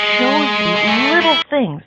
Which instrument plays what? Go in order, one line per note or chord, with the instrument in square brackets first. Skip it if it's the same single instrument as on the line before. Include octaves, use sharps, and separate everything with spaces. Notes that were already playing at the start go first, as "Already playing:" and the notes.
Already playing: [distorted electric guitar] G#3
G#3
A3
A3
E4